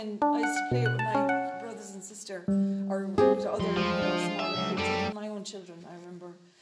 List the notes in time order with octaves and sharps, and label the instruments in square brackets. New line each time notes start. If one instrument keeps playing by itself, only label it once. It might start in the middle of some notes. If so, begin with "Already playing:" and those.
[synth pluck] D4
F#5
F#5
B2
F#6
A5
C#4
F#5
[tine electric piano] G3
[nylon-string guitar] C4 G4 G#4
[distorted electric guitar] E2 C6 [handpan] F3 [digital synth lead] G3
[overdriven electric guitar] F3 [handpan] G#3 C5
[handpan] D4 [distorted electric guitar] F4
[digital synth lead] G#4 [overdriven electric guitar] E5
[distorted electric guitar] C#3 G#3 [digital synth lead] F#3
[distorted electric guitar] F#2 [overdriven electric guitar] G3 [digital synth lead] A4